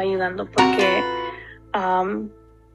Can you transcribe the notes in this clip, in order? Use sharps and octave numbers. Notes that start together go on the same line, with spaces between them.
C3 F#4 A#4 F#5 A#5
F4 B4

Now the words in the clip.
ayudando porque, um,